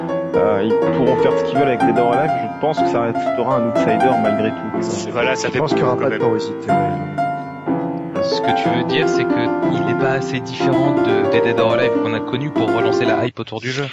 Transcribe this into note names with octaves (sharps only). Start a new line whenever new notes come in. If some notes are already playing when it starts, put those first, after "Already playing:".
Already playing: F2 E3
C#5
A#4
A#4
E2 E3 C#5
A#4
A4
A#4
C#5
F5
F2 C#3 F3 G5
F5
G5
F5
F2 C#3 F3 F5
F5
E5
D5
F2 E3 E5
F5
G5
F5
E5
A2 F3
A4
A2 E3 G4
A#4
G2 D3 F3 F5
F5
F2 C#3 E3
C#5
A4
F5
G5
F2 E3 F5
G4
F4
F4
D4
F4
F2 D3 F3 E4
F4
F4
G4
F2 C#3 F3 F4
E4
D4
F4
G4
C#5
A#4
A2 F3 C#5
D5
A#4
D4
A2 F3 E4
F4
G4
F4
E4